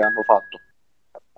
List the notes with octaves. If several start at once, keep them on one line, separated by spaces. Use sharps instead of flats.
G#6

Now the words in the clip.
hanno fatto.